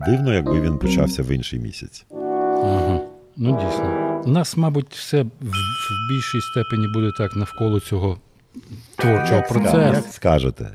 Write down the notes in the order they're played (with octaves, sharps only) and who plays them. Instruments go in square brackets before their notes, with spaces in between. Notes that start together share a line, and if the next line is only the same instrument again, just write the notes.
[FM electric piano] E5 F#5 G5
D4 E4 C5 D#5
B1 F#3 C4 A#4
[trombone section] A#2 E3 D4 F#4
G#1 E2 D#3 E3 G3 E4
[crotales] E6 D#7 G7
[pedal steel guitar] G4 B4 D#5 F#5 G5
G#3 A#3 F4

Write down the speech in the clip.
дивно, якби він почався в інший місяць. Ага. Ну, дійсно. У нас, мабуть, все в, в більшій степені буде так навколо цього творчого Як, процесу. як скажете?